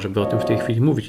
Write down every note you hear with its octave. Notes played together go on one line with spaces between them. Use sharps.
E2 G2 B2 F3 C#5 D#5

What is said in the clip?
żeby o tym w tej chwili mówić